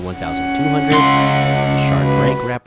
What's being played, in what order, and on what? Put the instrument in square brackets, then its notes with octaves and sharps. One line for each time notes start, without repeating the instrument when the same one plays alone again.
[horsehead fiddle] C#4 F#5
[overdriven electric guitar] C#2 C6
[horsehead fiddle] F#4 B4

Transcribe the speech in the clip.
1200, the shard break wrap